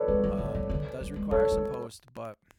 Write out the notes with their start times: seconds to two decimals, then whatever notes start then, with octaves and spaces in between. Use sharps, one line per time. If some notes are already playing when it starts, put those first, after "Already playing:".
Already playing: A4 B4 C#5 D5
0.08 G#3
0.24 F#3
0.39 D3
0.55 F#3
0.69 D3
1.01 F#3
1.16 G#3
1.31 A3 A4 C#5
1.52 G#3